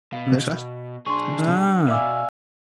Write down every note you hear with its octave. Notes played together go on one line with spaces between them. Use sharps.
B2 F5
B1 D4 G#4 C6 C#6
B2 D5 E5 F5 G#5 D6 E6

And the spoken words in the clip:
Não gostaste? Percebes? Ah.